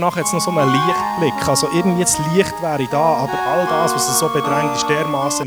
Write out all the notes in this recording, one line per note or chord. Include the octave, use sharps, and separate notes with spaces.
C6
G#3 C#6
C#6
F#4 C6
F#5
G5
G#5
A5
G#3 A#5
C#4
A#3
D#4
G#4
A#3
F#4 G#5
A#3 C6
C6
A#3 C#6
D4 D#6
D6
D4 C#6
D4 C6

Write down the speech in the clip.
nachher jetzt noch so einen Lichtblick. Also irgendwie das Licht wäre da, aber all das, was sie so bedrängt, ist dermaßen